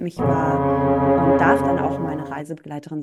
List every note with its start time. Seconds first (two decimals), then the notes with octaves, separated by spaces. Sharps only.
0.18 F2 C#3